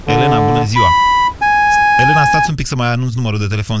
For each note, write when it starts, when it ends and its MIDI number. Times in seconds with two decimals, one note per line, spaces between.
0.08 0.62 50
0.76 1.27 83
1.42 2.45 80